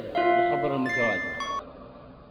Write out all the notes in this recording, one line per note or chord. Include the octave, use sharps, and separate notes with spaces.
F4 E5 F5
A6 C7
C#6